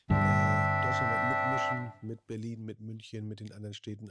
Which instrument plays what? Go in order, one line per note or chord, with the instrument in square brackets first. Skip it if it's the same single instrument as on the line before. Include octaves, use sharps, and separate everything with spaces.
[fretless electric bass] G2 D3 G3 [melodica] C4 D4 E5